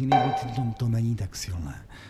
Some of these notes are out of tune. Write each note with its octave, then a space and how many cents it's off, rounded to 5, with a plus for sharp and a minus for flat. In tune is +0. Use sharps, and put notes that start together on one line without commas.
G5 -5